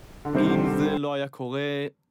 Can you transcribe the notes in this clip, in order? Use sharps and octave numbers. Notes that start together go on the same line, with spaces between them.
D3
C3 D#3 G3 C4 G4 C5
D3
D3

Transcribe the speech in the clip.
אם זה לא היה קורה,